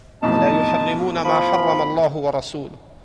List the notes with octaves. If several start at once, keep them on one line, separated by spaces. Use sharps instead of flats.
A1 F2 B2 D#4 A5
F3 B5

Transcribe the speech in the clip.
ولا يحرمون ما حرم الله ورسوله